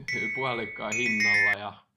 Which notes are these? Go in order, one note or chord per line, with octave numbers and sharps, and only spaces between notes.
B6 C#7
C#7 D#7
B6 C#7
A#6 C7
A6 B6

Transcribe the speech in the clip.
puolikkaan hinnalla ja